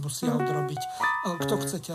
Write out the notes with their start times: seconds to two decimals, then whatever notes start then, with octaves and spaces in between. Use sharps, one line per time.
0.23 A#3 B3
0.40 F#4
0.77 F#5
1.00 A#5 B5 D6 D#6 A6
1.40 C#3